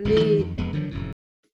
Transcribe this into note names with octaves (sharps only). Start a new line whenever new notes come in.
G1 C#2 A#2 G3
D#3 F3 G3
F2
E1 F2 G#3 B3
D3 D#3 F3 F#3
F1 F#2 A2